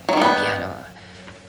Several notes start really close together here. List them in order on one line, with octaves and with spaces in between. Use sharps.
F#3 D#3 G3 B3 D4